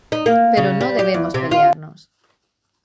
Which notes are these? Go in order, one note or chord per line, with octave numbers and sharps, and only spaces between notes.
D#4
A#3
C#3
G3
G4
E2
C3
F4